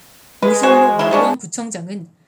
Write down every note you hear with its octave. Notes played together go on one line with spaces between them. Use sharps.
G#3 B4
F#4 C5 G#5
F#3 E4
F3 C#4 D4